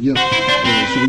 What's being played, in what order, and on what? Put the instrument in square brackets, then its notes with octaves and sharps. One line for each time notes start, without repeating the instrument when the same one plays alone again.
[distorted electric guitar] F#4 [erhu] C5
[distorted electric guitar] E4
D4
[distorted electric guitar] C4 [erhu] B4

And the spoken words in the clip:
dire, euh, ça veut